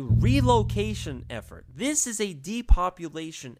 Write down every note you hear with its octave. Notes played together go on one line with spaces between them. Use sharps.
D#1 A#1 A2